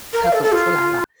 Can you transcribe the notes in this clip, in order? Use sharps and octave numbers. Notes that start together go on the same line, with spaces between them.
A#4
F5
A4
A4
F4